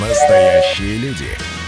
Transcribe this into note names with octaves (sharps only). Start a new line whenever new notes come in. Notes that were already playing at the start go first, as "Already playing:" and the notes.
D5
F#5
C#5